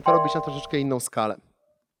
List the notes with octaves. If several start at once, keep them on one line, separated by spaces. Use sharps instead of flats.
A#4 D5 E5 G5 C6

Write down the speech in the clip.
to robić na troszeczkę inną skalę.